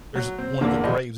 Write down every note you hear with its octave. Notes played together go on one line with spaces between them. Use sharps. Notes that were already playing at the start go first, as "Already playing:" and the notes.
F#3
C4
E2 D3 A#3
A#1 F3 D#5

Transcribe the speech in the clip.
There's one of the graves.